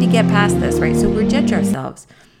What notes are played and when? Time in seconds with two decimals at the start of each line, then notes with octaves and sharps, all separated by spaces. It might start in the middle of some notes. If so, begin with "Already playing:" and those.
Already playing: C3 F3 C4 G4
0.38 D#2 D#3 A#3 F4
0.96 G#2 G3 A#3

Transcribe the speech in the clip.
to get past this, right? So we judge ourselves.